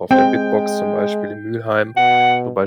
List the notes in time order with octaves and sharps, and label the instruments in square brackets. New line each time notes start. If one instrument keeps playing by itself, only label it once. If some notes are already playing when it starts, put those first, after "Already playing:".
[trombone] G#3 [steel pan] C4 [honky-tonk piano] G5
[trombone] B2 [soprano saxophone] F#5